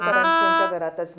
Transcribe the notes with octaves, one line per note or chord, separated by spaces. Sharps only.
F3
B3
E4